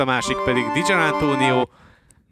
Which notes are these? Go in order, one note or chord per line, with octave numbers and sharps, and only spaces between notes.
C6
G3 D6
C6
D4 C6
A5
G3 C6
D6
D4 C6
A5
C3 F5